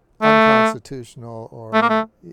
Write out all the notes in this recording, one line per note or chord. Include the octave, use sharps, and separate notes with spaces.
A3
A3
A#3
A3